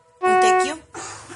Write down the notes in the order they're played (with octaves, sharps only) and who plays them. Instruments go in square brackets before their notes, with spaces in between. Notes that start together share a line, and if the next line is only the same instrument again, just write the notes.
[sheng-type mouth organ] F#4